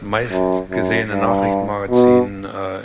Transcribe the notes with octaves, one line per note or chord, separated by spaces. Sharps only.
F#2
F#2
G2
B2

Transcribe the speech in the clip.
meistgesehene Nachrichtenmagazin